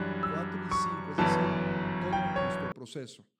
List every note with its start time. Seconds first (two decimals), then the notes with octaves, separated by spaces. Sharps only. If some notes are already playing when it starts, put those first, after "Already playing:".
Already playing: F#2 E3 G3 D4 F#6
0.23 E6
0.71 C#6
1.18 G1 F#2 E3 A5
2.13 G5
2.36 C#5